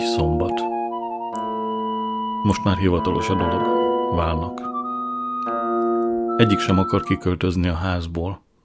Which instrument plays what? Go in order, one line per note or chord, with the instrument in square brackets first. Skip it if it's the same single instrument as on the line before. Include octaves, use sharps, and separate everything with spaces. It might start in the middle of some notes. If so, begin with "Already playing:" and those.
Already playing: [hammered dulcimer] A#2 [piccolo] G#5
[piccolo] G#5
A5
G#5
B5
A#5
A5
A#5
[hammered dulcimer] A2 [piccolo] B5
[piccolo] C6
[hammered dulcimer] A2 [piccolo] B5
[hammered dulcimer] A2
A#2
B2
[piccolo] D#6
D6
D#6
[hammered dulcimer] A#2
[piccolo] E6
E6
D6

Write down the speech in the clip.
szombat. Most már hivatalos a dolog. Válnak. Egyik sem akar kiköltözni a házból.